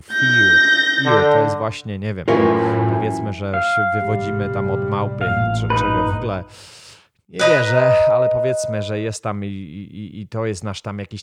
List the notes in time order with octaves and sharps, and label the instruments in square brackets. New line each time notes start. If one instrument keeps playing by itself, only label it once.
[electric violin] G6 A#6
[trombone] D3
[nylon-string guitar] F#2 E3 G#5 [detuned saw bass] A2 [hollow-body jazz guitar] F4 A#4 C#5
[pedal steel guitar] F5
[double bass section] A1 C3 G3
[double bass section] A1 G2 A#2 [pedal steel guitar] F5
[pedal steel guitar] D#4 B4
[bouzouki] B4 D#5 A#5